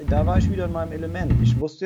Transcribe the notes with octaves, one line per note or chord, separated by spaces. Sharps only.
F2
F#2
E2
F2
F#2
C3
B2
A#2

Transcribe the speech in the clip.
da, war ich wieder in meinem Element. Ich wusste